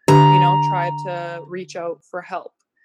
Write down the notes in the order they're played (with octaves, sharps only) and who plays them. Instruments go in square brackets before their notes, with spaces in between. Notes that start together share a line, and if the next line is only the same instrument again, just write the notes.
[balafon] D3 D4 G4 [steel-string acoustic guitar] A#5